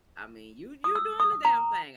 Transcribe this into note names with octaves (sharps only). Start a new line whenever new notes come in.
D#6
E6
D#6
A#5